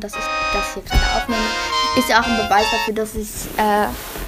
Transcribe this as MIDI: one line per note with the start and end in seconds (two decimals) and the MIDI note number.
0.13 0.75 60
0.13 0.75 61
0.13 0.75 63
0.13 0.75 75
0.13 0.75 87
0.89 1.20 55
0.89 1.20 60
0.89 1.20 61
0.89 1.20 78
1.28 1.69 58
1.28 1.69 59
1.28 1.69 63
1.28 1.69 65
1.28 1.69 72
1.70 2.08 63
1.70 2.08 70
1.70 2.08 84
2.22 2.46 65
2.22 2.46 72
2.22 2.46 77
2.22 2.46 79
2.57 2.86 69
2.57 2.86 73
2.57 2.86 81
2.57 2.86 82